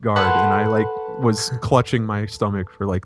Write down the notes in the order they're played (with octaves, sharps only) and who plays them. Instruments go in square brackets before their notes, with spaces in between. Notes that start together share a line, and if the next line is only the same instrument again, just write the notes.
[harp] A4 B4 F#5 A5 C6 C#6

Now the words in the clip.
guard, and I like was clutching my stomach for like